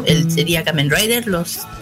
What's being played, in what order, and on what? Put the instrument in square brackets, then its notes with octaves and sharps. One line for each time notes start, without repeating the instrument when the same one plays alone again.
[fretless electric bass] E3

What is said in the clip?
el sería Kamen Rider, los